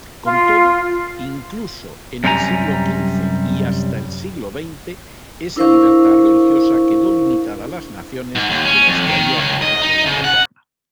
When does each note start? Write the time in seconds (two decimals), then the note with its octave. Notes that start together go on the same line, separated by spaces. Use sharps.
0.24 F4
2.24 F#2 C3 G3 A#4 G#5 A#5
5.56 D4 E4 A#4 C5 F5 C#6
8.35 G#2
8.50 D#2
8.65 C#4
8.88 F2
9.07 D#3
9.37 C#2
9.62 D#5
9.82 D#4
10.06 C#3
10.24 F#5